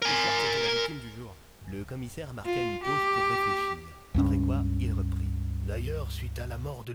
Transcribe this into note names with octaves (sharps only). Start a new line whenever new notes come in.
A#4 G#5
F4
G4
C#2 G2 C#4